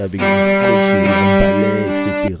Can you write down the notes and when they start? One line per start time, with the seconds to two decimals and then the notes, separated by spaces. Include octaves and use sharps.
0.18 G3
0.60 G3
1.03 G3
1.87 D4